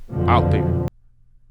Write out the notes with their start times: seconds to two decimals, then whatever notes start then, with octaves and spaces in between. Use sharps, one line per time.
0.11 F#1 F2 B2 D3 F3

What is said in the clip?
out there.